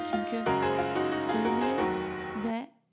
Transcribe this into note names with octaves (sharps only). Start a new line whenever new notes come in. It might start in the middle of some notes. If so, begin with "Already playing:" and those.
Already playing: G#2 D#4 F4
F4
F#2 C#3 G#3 C#4 F#4 A#4
G#4 C5
F4
D#4 F#4
D#4 F#4
F4 G#4
F#4 A#4
G#4 C5
F1 D#2 D#3 F#3 F#4 A#4